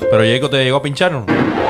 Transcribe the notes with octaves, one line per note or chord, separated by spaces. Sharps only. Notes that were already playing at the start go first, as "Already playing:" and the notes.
C5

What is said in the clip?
Pero Jacob te llegó a pinchar, ¿no?